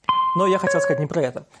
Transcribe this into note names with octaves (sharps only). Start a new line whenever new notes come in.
C6
C#5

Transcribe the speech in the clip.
но я хотел сказать не про это.